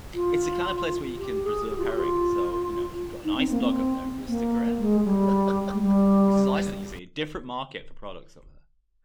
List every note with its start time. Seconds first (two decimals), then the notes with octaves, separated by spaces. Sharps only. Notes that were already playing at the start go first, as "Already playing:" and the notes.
0.15 F4
1.18 G4
1.44 G#4
1.70 G4
1.78 F4
1.86 G4
1.96 F4
3.25 D#4
3.37 C4
3.51 A#3
3.63 C4
4.28 A#3
4.78 G#3
5.05 G3
5.74 G#3
5.82 G3